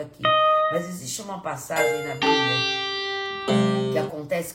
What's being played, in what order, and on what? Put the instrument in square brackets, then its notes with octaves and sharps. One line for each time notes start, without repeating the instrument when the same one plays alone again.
[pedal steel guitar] D#5
[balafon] A#4 D5 G#5 [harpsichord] F5
[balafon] C#4 A4 A5 [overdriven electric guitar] G4
[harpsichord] C3 [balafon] F#3 G#3